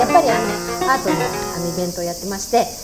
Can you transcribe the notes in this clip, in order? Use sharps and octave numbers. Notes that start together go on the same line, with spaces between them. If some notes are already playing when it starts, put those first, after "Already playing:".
Already playing: D3 F#3
D4
A#2 F3 A#3
G#3
A#3
F#4
F#4
B2 F#3 D#4
B3
G#3